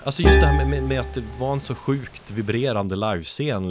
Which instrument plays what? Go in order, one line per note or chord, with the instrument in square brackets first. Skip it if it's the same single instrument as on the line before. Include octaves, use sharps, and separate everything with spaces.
[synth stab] C#2 G4 G#5 A6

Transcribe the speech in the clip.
Alltså just det här med, med, med att det var en så sjukt vibrerande livescen